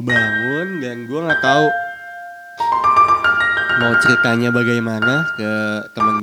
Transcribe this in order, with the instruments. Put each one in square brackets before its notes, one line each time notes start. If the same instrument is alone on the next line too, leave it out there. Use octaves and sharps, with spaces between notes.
[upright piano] A#6
G6
G6
F5
A#5
C6
D6
D6
D6
F6
A#6
G6
F6
F6
F6
F6
F6
D6